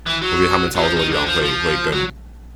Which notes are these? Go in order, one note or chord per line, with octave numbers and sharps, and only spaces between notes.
E3
F#3
F#3
F3
D#3
D3
F3
F3
F#3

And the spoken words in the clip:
我觉得他们操作的地方会会更